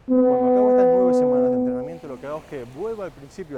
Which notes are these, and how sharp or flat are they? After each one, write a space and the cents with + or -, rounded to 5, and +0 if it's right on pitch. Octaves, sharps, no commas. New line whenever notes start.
B3 +25